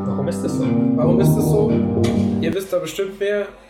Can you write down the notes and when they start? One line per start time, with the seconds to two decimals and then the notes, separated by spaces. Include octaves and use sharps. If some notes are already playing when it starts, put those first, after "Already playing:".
Already playing: G2 G3
0.43 D3
0.49 C3
0.64 A#2
0.77 C3
1.03 D#2 D#3
1.21 D#2 D#3
1.38 D2 D3
1.57 A#2
1.70 G2 G3
1.83 A#2 A#3
1.97 G#2 G#3
2.10 G2 G3